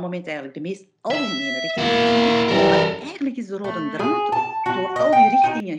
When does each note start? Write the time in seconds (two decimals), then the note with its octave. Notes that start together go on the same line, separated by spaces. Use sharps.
1.11 E5
1.78 A#3 E4 F#4
2.48 F#2 E3 G3 A4 A#4
3.64 A3
3.99 G#4
4.32 A5
4.66 F#4
4.96 D#5
5.13 G5
5.44 D#4